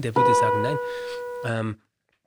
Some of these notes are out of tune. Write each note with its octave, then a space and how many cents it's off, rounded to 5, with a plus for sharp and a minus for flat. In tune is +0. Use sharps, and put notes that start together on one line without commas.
B4 -20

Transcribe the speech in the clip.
Der würde sagen, nein, ähm,